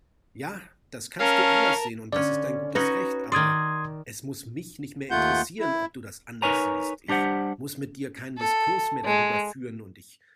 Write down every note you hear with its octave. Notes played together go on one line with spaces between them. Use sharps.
C#4 A#4 F5 A5
D3 C#4 D5
C#4 D#4 F#4 B4
D#3 D5 C6 D#6 G#6
D#2 A3 F4 F#5 G6
E4
D#4 A#4 B4 C#5 G#5 A#5
G3 D4 G4 C5 F#5
A4
G#3